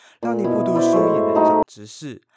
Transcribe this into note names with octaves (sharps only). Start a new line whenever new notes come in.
A#2
B2 E4
E4 B4 C5 D5
A2 G#3 C5 C#6
A3 D#4 F#4 A5